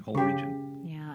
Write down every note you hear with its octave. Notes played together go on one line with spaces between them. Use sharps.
C#3 G4